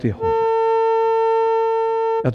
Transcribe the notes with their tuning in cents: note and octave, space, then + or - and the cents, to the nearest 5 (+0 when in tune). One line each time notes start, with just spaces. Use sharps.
A4 +40